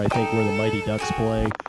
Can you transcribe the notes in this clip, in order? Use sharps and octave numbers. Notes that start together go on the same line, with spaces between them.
D#4 A4 G5 D#6
F#4 G#4 G5